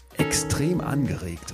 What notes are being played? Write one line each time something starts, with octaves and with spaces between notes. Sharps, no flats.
D#3 C#4 A4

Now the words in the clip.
extrem angeregt.